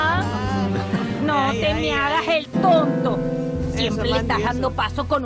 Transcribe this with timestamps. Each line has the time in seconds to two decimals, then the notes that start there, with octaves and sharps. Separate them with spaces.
0.17 G#1 F#2 A3 D4
0.57 F#2
1.09 G#2 C#3 G3
1.46 B1 G#2
2.53 D#3 F3 A3 B3 C4 E4